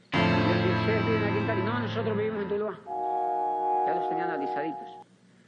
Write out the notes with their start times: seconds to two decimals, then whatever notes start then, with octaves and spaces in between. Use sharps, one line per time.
0.14 F2 A2 D3 F3 C#4 E4 E5 F5
2.88 D#4 F#4 A#4 F5 F#5 G#5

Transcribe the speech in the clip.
Y yo le dije, ¿ustedes viven aquí en Cali? No, nosotros vivimos en Tuluá. Ya los tenían analizaditos.